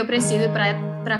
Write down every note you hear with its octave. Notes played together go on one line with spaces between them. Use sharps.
D#3 G#3